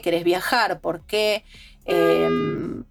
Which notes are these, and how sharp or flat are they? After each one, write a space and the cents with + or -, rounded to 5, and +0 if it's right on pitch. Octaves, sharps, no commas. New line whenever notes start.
G#4 -40